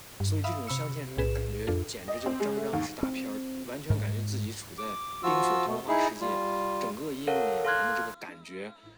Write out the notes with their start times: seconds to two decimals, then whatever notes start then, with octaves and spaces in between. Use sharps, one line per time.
0.20 G2
0.44 E5 F5 B5 D#6 E6
0.67 C3 B5 E6 C#7
1.17 B1 A2 G#4 B4 E7
1.67 F2 D4 F4 A4
2.08 D#5
2.26 C4
2.40 G#3
2.57 A3
2.73 D#2
3.03 C4
3.90 G#2
4.78 D6
5.23 F3 F4 F#4 E6
5.67 B2 A3
5.88 D#4 E4 G#4
6.21 G3 F4
7.27 A4 A#4 C#5 F5 F#5
7.65 A4 F5 C6 F6 F#6 G#6